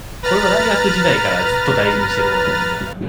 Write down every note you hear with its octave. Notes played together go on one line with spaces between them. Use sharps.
B4 A#5 F6 A6